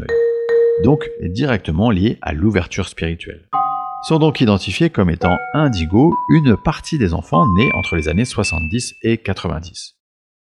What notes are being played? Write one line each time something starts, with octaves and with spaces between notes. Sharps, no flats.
A#4
A#4
F#5 G5 C6 D#6
B4 F#5 F6 C#7
B5
C6
D7
E7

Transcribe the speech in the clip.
œil, donc directement liée à l'ouverture spirituelle. Sont donc identifiés comme étant indigo une partie des enfants nés entre les années 70 et 90.